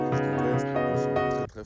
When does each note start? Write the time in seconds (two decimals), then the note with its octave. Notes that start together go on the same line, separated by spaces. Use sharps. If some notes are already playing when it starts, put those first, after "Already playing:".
Already playing: C#3 B3 D#4 F#4
0.12 C#3
0.33 B3 D#4 F#4
0.54 C#3
0.74 B3 F#4 D#5
0.94 C#3
1.16 B3 F#4 D#5